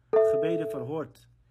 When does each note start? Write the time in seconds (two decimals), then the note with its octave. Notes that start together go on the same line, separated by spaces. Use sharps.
0.13 A4 E5